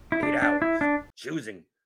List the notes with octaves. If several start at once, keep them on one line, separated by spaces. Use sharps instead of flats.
E4
D4
D4
E4
D4